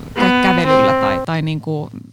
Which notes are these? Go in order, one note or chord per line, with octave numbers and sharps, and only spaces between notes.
B3
C4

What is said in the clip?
käy kävelyllä tai, tai niin kuin,